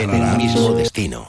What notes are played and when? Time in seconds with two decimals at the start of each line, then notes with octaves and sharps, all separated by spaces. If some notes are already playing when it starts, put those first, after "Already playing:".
0.12 A#2
0.33 A#2
0.55 A#3